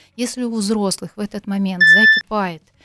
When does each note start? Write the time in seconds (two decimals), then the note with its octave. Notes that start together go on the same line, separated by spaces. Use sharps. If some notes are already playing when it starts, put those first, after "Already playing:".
1.80 A6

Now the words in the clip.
Если у взрослых в этот момент закипает,